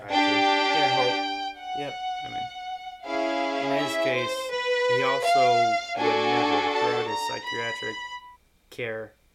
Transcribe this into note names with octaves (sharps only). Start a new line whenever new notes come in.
D4 G4 G5
F#5
C#4 E4 G#4 F5
E5
C5
B4
F5
D4 F#4 A4 G#5
A5
A#5
B5